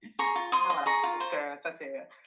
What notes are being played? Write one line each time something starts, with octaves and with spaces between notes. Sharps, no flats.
G#4 A#5 C#6
F4
C5 C6 D#6
D#5
G#4 A#5 C#6
F4
C5